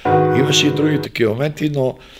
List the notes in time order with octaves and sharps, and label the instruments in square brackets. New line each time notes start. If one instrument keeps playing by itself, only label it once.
[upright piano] G#2 D#3 F#4 B4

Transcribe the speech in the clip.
Имаше и други такива моменти, но